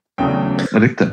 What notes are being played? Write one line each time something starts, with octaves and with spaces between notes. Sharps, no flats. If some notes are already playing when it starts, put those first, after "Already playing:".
E2 C#3 F#3 A3 D4 G5